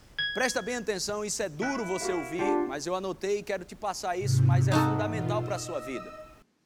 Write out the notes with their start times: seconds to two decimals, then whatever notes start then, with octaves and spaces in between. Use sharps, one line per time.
0.19 G#6
1.62 E4 F#6
2.00 F#4 A#4 F5
2.39 D4 F4 G4 F#5
4.18 G#2 C3
4.72 D#4 F#4 A4
5.06 E2 B2 F4
5.36 D#5 E6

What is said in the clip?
Presta bem atenção, isso é duro você ouvir, mas eu anotei e quero te passar isso, mas é fundamental para a sua vida.